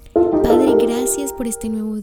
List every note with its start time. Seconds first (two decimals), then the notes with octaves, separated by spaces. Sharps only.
0.16 F4 A4
0.33 D#4 G4
0.50 F4 A4
0.67 G4 A#4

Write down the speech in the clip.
Padre, gracias por este nuevo